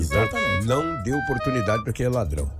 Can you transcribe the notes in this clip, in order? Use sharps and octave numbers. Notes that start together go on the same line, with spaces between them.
C#5
C#5
E5
G5
D#5
D6